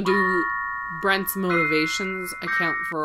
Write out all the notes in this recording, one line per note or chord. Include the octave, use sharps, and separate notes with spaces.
B5 C#6 D#6 F6 A6 A#6
E6 F#6 B6 C7 D#7
D6 E6 G6 A#6 C#7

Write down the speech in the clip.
do Brent's motivations account for